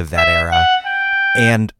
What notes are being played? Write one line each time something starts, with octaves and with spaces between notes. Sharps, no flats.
E5
F#5
G5